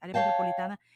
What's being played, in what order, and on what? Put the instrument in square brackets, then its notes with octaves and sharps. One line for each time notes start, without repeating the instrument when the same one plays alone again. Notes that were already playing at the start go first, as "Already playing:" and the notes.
[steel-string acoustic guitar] C#5 D#5 F5 G5 A5